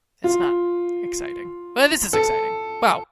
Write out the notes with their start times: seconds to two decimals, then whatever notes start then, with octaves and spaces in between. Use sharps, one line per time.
0.24 F4
2.13 A4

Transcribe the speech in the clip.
It's not exciting. Well, this is exciting. Wow!